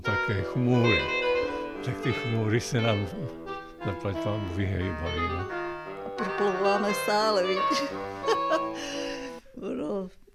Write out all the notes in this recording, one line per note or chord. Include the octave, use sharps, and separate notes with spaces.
B2 A#4
E2
B2 B4
C5
B4
E2 C5
B4
C5
D3
B4
G2
G#4
D3 A4
G2
C3 A4
E2
E2 G4
E3 F4
D#3 E4
G#2
D#3
A4
G#2 G#4
G4
F#4
D#3 F4
G2
D#3 F#4
G4
F#4
G4
G2 F#4
G4
F#4
D#3 C5
G2
D5
D#3 C#5
G2
E3 C#5
A2
E3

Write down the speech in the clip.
také chmůry. Tak ty chmůry se nám zaplať vám vyhejbali, no. A proplouváme stále, víš. No,